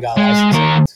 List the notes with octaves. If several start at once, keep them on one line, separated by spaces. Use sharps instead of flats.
G#3
D#2 A#4